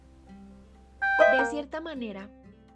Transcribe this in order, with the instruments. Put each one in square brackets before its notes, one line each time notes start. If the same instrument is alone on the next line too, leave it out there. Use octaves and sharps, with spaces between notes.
[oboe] G5
[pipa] C5 D#5 E5
A#3